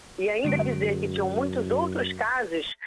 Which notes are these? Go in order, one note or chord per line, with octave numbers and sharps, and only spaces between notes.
F#2 D3 G#3 D7